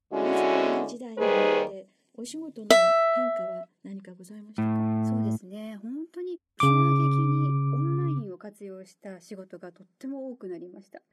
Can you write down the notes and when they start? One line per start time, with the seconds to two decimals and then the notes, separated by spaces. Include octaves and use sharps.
0.12 D3 G#3 C#4 E4 F#4
1.18 D#2 D#3 G3 G#4 B4 C5
2.70 E5
4.58 A2
6.60 C#3 D6